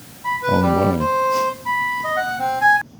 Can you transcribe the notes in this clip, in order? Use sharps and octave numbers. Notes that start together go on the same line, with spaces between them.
B5
B4
G3
C5
B5
D#5
F#5
C4
G#5